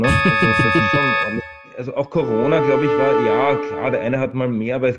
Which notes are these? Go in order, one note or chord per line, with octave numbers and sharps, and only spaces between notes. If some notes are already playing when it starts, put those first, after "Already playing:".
C#5 A5 D#6
D4 A4